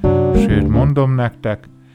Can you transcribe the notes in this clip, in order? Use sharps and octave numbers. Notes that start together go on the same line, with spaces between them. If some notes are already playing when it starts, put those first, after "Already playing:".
F#2 C3 F#3 D4
G#3 A#3 C#4
D2 G2 A3
C#2